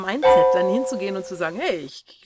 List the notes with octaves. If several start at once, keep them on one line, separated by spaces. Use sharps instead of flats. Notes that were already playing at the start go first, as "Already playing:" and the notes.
C5 F#5 A5 B5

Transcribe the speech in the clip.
Mindset dann hinzugehen und zu sagen, hey, ich